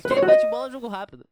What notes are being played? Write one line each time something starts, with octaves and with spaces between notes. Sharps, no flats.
B4
C5
C#5
F#4
D#5